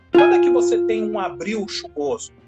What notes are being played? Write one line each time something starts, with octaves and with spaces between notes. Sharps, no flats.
F4 G#5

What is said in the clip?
quando é que você tem um abril chuvoso?